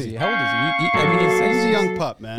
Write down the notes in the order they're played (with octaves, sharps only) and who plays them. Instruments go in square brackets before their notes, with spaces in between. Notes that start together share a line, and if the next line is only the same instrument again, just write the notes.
[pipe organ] C#4 G6 [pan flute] F5 [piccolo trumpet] C#6
[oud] F#3 A#3 [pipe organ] A4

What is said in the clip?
is he? How old is he? He- he- I mean, he's, He's a young pup, man.